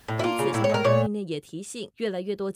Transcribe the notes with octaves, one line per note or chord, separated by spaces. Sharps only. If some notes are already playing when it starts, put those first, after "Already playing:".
A2
E4
A#3 F4
C#3
A2 E4
C#5
A2 A#4
A#2 C#5